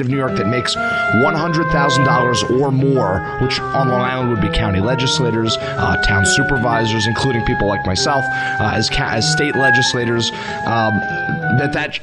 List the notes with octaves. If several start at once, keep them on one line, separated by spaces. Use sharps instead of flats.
A3 E5
G3
G#3
A3
A#3 F5
A3
G#3
G3
F3 C5
D#3
E3
D#3
C#3
C#3
C#3
D3
D#3
D#3
G#4
C#3
C3
C3 G4
D#3
G3
F3
F3 A4
E3
D#3 A#4
D3
D#3
C#3
C3 E5
C#3
G3 F#5
G#3
G#3
G3
F#3
D3
D3
C#3 A5
C#3
G#5
C#3
C#3
C#3
C3 G5
C#3
C#3
C#3 F#5
D3
D#3
F3
F#3 G#5
C4 A5
C4
A#3
G#3
A3 G#5
A#3
G5
G#3
F3
E3
D#3 F#5
D3
C#3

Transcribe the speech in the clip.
of New York that makes one hundred thousand dollars or more, which on Long Island would be county legislators, uh, town supervisors, including people like myself, uh, as ca- as state legislators, um, that that